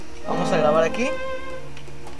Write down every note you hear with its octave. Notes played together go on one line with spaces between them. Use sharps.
E3 A3 C4 D#5
C5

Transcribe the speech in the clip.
vamos a grabar aquí.